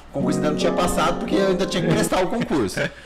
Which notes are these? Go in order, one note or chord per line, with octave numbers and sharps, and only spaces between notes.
F#3 A#3 C4 F#4 C5 D#5
C4 F4 G#4 D5
E3 G3 D#4 F#4 A4 C5
E3 A#3 G#4